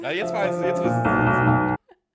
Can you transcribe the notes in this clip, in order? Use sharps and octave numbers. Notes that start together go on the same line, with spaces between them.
F3 E5
F3
F3
A#2
B1
B1
B1